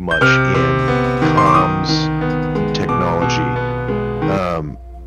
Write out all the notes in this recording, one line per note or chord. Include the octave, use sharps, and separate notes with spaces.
G6
C3 F6
C3
B3
D#3
C6
D6
D#3 D#6
D#3
B3
G#3
B2 D6
B2
B3
G#3
D#3